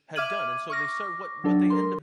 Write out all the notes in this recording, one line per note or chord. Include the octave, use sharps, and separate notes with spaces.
E5 D6 F6 G#6 D#7 F#7
C#6 D6 F6 A#6
F#3 D4 A4
A#4 C6